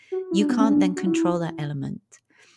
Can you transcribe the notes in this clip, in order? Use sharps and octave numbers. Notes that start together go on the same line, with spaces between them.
F#4
E4
D4
B3
C#4
D4
F#4
E4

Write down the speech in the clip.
you can't then control that element.